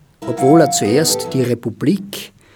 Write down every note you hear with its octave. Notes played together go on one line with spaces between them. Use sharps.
E4 A#4
A#2 F#3 E4 F5 F#5
B3 D#4
G4 A4
E3 F#3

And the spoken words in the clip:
obwohl er zuerst die Republik